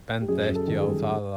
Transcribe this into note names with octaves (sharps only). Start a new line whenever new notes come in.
G4
F#2 G#4
F#2
A4
D#3
G#4
G3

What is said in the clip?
benda ekki á það